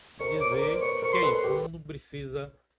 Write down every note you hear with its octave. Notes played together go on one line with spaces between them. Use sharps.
A#4 C5 C#6
B4 C#5
D6
A#4 C5
D6
C5 D5
B4 C#5 C#6
A#4 C5 C#6
C6
A4 B4
G4 A4